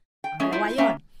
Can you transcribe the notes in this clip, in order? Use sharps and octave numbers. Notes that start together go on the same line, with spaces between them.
G5
G#3 A3 C#4
E4 F4 C5
A#3 C#4 E5